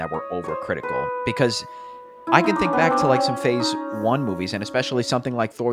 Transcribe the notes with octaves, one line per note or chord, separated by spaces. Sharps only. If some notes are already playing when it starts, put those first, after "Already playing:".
Already playing: D#5
C#5
C5 C#5
B4
E4
F4
D#4
D4
C#4
B3
C4
D4
C#4
C4
C#4
D#4